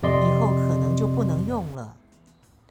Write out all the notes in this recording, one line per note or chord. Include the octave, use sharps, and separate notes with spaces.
F2 C3 D5 D#5 C6